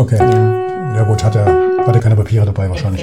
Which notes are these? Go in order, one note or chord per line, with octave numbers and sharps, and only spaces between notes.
F#4
F#4
F#4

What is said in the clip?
Okay. Ja. Ja gut, hat er, hat er keine Papiere dabei wahrscheinlich.